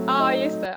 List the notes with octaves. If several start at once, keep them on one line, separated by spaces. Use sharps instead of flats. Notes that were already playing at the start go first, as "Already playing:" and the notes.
Already playing: F#3 A3 C4
D#4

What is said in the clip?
Ja, ah, just det.